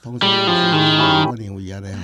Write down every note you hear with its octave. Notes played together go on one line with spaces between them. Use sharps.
G3 G#3
F3 C#4 E4 G4
D#3 G#3
C#4 E4 G4